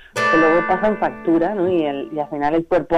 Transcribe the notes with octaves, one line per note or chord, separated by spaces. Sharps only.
A3 D4 B4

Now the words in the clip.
luego pasan factura, ¿no? Y, el, y al final el cuerpo